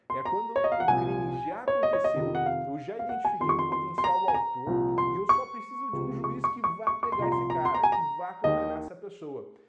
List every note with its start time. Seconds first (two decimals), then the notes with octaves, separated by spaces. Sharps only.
0.10 C6
0.25 A#5
0.56 C#5
0.64 D#5
0.72 F5
0.80 F#5
0.88 C2 A#2 F3 G#5
1.68 C#5
1.83 D#5
1.93 C#5
2.04 D#5
2.14 F2 C3 D#3
2.35 F#5
2.46 F5
2.99 F5
3.09 F#5
3.25 G#5
3.40 F2 D#3 C6
3.49 C#6
3.59 C6
3.72 C6
3.98 C6
4.04 A#5
4.28 G#5
4.34 A#5
4.67 C2 A#2 F3
4.98 C6
5.29 C#6
5.93 C#2 C3 F3
6.24 C#6
6.44 C#6
6.64 C#6
6.87 C#6
7.03 C#6
7.12 C6
7.19 C2 A#2 F3 A#5
7.32 C6
7.50 A#5
7.65 C6
7.74 A#5
7.83 G#5
7.92 A#5
8.44 D#2 D#3 D#5